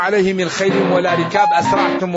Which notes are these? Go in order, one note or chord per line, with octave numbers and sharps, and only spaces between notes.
D#3 F3 C#4 A4 B4 C5
B2 E3 E5 C6
G#5
G#2 C3 A#5
C#4 F4 C#5 D5 E5 C6